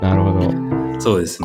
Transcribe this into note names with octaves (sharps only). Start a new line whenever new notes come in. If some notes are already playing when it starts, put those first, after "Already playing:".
Already playing: A4
E3
C3
C2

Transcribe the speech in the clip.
なるほど。そうですね。